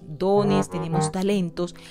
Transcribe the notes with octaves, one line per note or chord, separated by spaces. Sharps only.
C#3
G#2
G2 D3
F#2
G2 D#3